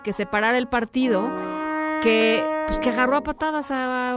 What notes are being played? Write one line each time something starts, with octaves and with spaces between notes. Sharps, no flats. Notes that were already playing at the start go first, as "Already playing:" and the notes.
Already playing: C#4
F#2 D#3 F#3 D#4
A#1 G#2 F#3 B3
C#4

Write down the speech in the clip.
que se parara el partido que pues que agarró a patadas a